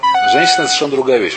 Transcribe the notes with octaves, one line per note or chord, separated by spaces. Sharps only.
B5
F#5
F#5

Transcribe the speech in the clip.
Женщина это совершенно другая вещь.